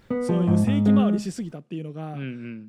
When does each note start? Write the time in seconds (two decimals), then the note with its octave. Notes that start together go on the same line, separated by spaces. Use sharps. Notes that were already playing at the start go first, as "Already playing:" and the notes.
0.11 B3
0.29 F3
0.47 G#2
0.67 G#2
0.86 G#3